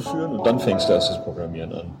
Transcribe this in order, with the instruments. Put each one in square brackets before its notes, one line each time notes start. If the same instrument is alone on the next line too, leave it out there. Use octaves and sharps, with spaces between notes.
[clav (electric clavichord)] D3 C#4 C#5
F#3 A3 C#4
A2 E4 E5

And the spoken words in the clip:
führen und dann fängst du erst das Programmieren an.